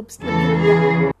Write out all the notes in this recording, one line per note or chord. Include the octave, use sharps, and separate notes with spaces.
E2 C#3 E3 A4
G#4